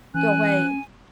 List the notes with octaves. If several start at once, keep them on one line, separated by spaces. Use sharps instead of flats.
E3 C#4 G#5 F#6